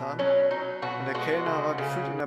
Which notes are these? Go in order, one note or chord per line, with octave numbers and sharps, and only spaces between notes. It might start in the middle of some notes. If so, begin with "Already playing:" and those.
Already playing: B2
F#3 C#4
F#3 D#4
B2 F#4
G#3 F#4
C#3
C#3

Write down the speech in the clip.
haben. Und der Kellner war gefühlt in der